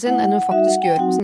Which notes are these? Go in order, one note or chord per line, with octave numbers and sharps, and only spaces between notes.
A3 E4 F#5
G3 D#4 F#4 E5
F#5
G5
F#3 C4 D#4 F#4 F#5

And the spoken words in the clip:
sin enn hun faktisk gjør på sin